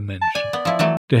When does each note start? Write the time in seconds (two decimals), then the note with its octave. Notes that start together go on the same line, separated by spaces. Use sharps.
0.22 A5
0.35 D5 G#5
0.53 B3
0.65 F3 E4
0.79 E3 F#3 A3